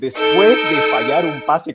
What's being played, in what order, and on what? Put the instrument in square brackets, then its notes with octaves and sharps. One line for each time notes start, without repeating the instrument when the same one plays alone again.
[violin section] D#4 A4 E6 G6 C#7 D7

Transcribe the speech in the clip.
después de fallar un pase